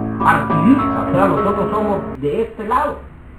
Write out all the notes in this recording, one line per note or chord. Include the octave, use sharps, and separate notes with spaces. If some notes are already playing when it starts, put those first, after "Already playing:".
Already playing: A1 A2
A1 B5 D6
A1 B5 D6
F#2 C#6 E6
F#2
G#3 C#6 E6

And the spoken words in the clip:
partidista, o sea, nosotros somos de este lado.